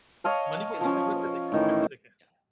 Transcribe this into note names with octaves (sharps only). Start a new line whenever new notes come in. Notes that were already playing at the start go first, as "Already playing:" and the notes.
C#5 D#5 F5 A5
F3 C#4
A2 D#3 E3